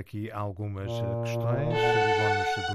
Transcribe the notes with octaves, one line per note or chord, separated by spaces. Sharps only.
A#2
A4 F#5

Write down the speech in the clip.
aqui algumas uh, questões. Ligou-nos de